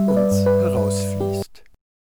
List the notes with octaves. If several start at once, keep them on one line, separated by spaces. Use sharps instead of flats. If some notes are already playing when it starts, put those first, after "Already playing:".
Already playing: G3 E5
B4
D5
G2
B4
G2 B4
G4